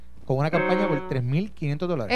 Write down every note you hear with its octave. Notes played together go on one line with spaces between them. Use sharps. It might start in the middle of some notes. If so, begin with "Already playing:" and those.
F#3 D#4 C5 C#5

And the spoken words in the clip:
con una campaña por 3.500 dólares.